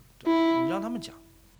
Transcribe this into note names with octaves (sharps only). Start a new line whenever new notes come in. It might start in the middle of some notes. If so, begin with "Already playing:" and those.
E4